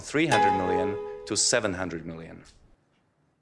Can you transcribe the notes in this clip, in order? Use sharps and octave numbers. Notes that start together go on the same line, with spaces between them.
G#4 B4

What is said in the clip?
300 million to 700 million